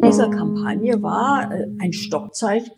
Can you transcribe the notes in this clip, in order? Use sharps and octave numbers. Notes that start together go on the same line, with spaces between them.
A#3
G#3